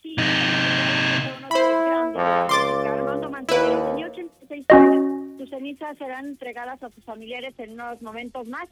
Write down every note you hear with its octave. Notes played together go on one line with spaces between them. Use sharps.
C3 D#4
E4 C5 B5
F2
C#2 C6 D6 A6
D#2 E4 B4
C#4 F#4 D#5